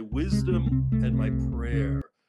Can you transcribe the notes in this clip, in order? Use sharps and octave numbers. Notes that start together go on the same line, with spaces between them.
C2
C3 G#3
C2 A3
A3
C3 C4
C2 A3
C3
C2
C2
C#3